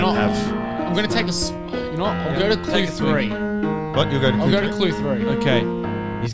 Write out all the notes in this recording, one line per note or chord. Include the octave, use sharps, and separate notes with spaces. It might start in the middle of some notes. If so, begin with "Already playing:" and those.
Already playing: G#3
A#1
A#2
D#4
F3
D#4
B3
F2
F3
D#4
G#2
G#3
D#3
G#1
G#2
G#3
G#2
A#3
F3
G#1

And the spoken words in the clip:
don't not. have. I'm going to take a. s- You know what? I'll Yeah, go to clue take a swing. three. What? You'll go to clue I'll go three? to clue three. Okay, he's